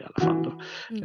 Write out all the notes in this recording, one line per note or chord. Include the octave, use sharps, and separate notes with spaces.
E3 F#4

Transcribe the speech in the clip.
i alla fall. Då. Mm.